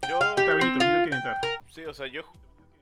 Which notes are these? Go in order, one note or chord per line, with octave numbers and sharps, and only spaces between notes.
G5
F5
G4
C4
F4
G5
A#4